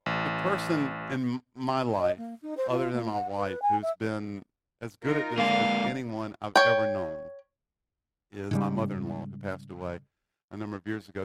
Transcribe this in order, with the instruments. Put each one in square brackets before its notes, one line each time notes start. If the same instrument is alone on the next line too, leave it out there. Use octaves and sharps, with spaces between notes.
[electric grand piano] A1
[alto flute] D#5
A#3
D#4
C5
F4
A#3
F#5
B4
G#5
E5
[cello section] D#4 F4 A#4
[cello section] D3 [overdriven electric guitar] G#3 A#3 [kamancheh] F5
[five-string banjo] C#5 G5
[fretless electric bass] G#2 C#3 G3